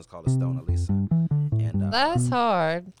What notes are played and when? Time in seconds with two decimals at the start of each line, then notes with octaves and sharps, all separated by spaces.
0.27 C3
0.68 F2
0.89 G2
1.11 E3
1.31 D3
1.52 A2
1.74 G2
2.15 B2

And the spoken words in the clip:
It's called a Stone Elisa, and uh, That's hard.